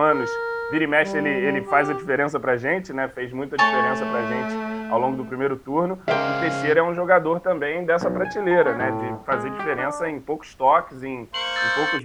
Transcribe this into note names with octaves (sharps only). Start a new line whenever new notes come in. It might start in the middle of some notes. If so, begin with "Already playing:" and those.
A#4
G3
G3
G4
A3 A4 C#5 G#5
C#3 G#3 A#4 C5 D5 E5 F5 G5
B1
G#5
A5
C#4
A2
G#3
G4
D4
A#3 C5 C#6 F#7
E6 G6 A6
A6 C#7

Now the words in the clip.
anos, vira e mexe, ele, ele faz a diferença para a gente, né? Fez muita diferença para a gente ao longo do primeiro turno. O Teixeira é um jogador também dessa prateleira, né? De fazer diferença em poucos toques, em, em poucos